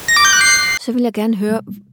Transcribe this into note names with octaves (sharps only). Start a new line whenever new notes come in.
A#6
D6
G6
F#6
C7